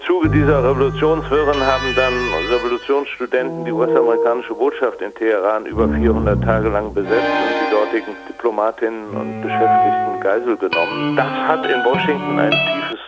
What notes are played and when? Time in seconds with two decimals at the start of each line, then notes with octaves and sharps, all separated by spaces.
0.24 G#1 G4
1.35 A6
1.54 B4
3.39 E3
3.86 A#4
5.73 D2
6.20 B1
7.03 C#4 D4 F4 A#4 D#5 G5
9.08 A2
9.46 F#4
10.73 B4
10.91 D3
11.19 C4
11.64 F#5
11.94 F#3
12.14 D3
12.52 E5
12.66 E4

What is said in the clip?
Zuge dieser Revolutionswirren haben dann Revolutionsstudenten die US-amerikanische Botschaft in Teheran über 400 Tage lang besetzt und die dortigen Diplomatinnen und Beschäftigten Geisel genommen. Das hat in Washington ein tiefes